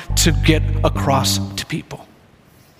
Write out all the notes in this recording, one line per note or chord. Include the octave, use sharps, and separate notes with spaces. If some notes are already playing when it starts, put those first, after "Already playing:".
G1
G2